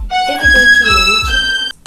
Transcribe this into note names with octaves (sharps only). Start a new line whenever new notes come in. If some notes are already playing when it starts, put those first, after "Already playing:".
F#5
G#6
E6
G6